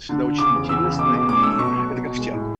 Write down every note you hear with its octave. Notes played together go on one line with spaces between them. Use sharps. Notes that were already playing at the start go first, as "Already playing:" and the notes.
D3
D3
C#3 D6
E2
E2 E6
C#3
B2 D6
B2 D6
C#4 D6
A3 E6
B2 C#6
F#3
B2
B2
G#3
A2